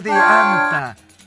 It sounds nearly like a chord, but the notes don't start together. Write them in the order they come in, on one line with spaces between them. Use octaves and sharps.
D4 G5 C#5 F4